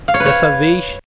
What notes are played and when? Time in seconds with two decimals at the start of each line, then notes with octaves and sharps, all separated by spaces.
0.08 F5
0.14 C#5
0.20 B4
0.26 C#5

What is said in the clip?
Dessa vez,